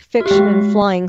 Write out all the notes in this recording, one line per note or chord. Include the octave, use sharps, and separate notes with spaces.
F#4
G4
G#3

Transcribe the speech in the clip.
fiction, and flying